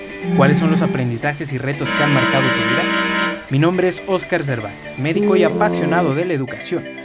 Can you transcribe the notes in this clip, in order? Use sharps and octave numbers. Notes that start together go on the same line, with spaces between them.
F3 G3 G4 G#5 A6 C#7
F#3 G#3 D#4 E4 A#4 D5
G#3
F2